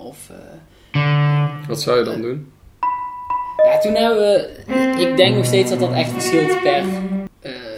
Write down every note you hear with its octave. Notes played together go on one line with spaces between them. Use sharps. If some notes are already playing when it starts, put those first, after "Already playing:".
D3
B5
B5
D#5
C4
B2
F#4
G3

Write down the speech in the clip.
Of, eh, Wat zou je dan doen? ja, toen hebben we, ik denk nog steeds dat dat echt verschilt per, eh,